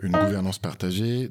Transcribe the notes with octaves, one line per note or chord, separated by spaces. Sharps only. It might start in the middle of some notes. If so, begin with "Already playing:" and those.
D#4